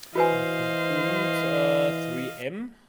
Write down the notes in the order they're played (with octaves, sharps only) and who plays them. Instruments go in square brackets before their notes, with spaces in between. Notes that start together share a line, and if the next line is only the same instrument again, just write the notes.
[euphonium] E3 [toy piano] F#4 B4 G#5 [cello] C5 [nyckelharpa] D#5 F5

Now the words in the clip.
Okay. Und äh, 3M,